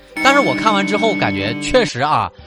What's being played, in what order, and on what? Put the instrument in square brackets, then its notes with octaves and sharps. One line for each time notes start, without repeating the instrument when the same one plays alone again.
[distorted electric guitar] D3 G5 [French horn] G3 [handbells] D#4 [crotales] C#7